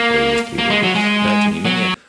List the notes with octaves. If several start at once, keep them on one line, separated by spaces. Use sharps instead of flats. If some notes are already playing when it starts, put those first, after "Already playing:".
Already playing: A#3
A#3
G#3
F#3
G#3
F#3